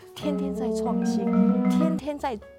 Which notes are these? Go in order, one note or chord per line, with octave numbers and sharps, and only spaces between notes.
F#3 G#3
A3
F#3 A#3
A3
A#3
F#3
G3
G3 B3
F#3
F3